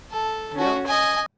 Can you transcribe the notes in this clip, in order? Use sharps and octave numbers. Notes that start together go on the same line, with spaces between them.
A4
C#4 F#4
D#5 G#5